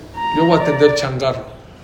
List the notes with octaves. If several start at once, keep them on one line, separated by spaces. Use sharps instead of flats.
A#5
D5